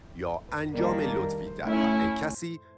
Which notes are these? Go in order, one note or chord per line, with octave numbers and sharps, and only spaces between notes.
D#3 G3 A#3 D4
A3 C#4 E4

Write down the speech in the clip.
یا انجام لطفی در حق کسی